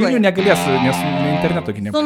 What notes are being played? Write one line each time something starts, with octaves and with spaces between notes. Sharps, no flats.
F2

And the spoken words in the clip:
nuotolinių negalės, nes ne interneto gi Nu, nebus.